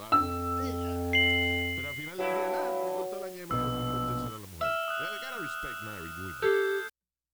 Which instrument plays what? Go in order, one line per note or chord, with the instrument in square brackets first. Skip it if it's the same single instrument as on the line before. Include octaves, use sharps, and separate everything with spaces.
[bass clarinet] F2 [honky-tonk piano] E6
[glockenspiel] C7 F#7
[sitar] G2 E4 [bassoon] F#3
[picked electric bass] A#1 B2 [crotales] E6
[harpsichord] E5 [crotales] E6 F6 E7
[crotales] D#6 F6 F#6
[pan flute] G4 [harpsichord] A4 [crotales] G6 G#6 C7